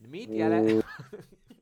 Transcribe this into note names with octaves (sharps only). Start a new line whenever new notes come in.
A2